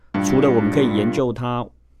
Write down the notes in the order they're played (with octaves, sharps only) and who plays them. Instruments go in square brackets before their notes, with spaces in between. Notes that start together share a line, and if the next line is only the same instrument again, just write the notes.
[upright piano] A#1 [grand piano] G2
[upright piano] G3
D4
A#2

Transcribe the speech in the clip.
除了我们可以研究它